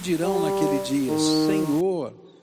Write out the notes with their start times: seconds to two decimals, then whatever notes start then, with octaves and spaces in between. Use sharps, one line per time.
0.24 G3
1.09 D#3